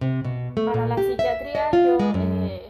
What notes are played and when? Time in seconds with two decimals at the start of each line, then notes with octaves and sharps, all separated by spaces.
0.01 C3
0.24 B2
0.57 A3
0.74 A#2
0.97 G4
1.19 E5
1.55 D#5
1.73 F4
1.99 G#3
2.14 F#2